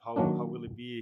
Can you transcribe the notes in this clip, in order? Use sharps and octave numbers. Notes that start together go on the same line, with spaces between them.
D#3 F#3 A#3 C#4 D4